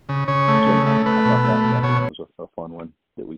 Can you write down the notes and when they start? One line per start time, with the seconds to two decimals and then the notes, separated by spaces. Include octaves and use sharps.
0.09 C#3
0.28 C#3 C#5
0.48 A3
0.66 C#3
0.86 A3
1.06 A3 B4
1.25 B2
1.44 A3
1.64 B2
1.83 B2 C#5